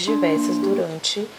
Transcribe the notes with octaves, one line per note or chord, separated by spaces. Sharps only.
D4 C6
A#3
G4